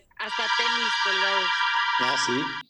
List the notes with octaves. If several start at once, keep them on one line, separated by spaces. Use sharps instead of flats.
A#5 B5 D6 F6 G6 G#6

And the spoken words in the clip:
hasta tenis colgados. Ah, sí.